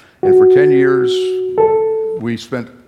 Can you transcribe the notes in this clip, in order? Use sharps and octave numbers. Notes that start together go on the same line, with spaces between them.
F#4
A4